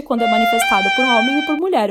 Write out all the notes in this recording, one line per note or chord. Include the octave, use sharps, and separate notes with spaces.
F5
G5